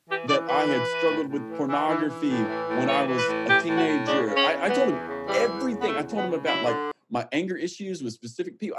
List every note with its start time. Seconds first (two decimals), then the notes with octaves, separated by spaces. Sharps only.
0.09 E3 G4
0.28 E3 D5
0.48 E3 B4
0.68 E3
0.88 E3
1.08 A2
1.29 A2
1.48 E3
1.68 E3
1.87 E3
2.07 E3
2.28 A2
2.48 E3
2.68 A2
2.87 E3 C#5
3.07 E3
3.17 B4
3.28 A2
3.47 E3 G4
3.67 A2
3.76 F#4
3.87 A2
4.07 C#3 D4
4.27 C#3
4.37 C#4
4.47 E2
4.67 E3 B3
4.86 E2
5.07 C#3
5.26 E3 G3
5.46 E2
5.66 C#3
5.80 B3
5.86 E2 A3
6.06 C#3
6.16 B3
6.26 C#3
6.45 F#3 E4
6.66 D3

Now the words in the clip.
that I had struggled with pornography when I was a teenager. I, I told him everything. I told him about like my anger issues with specific people.